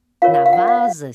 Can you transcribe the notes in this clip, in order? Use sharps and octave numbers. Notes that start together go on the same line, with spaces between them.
F4 A#4 C#5 F5
F5
F#5
F5